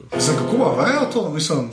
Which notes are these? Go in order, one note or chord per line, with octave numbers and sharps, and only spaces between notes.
C3 F3 G#3 B3